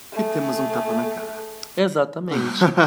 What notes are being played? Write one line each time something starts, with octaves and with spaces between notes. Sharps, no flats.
A3 G#4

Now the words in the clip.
E temos um tapa na cara. Exatamente.